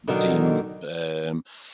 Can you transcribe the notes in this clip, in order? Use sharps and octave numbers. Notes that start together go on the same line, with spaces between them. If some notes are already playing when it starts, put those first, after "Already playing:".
B2 D3 D#3 F#3